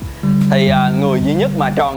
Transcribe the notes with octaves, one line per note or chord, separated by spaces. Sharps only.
D3 G3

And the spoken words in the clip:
Thì à, người duy nhất mà tròn